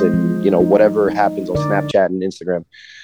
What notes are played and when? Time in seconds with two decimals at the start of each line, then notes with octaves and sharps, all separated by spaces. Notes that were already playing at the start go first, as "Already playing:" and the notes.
Already playing: G#3 C5 D#5
0.14 F3
0.60 D#4
1.08 D#4
1.55 D3 A#4 D5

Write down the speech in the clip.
and you know whatever happens on Snapchat and Instagram.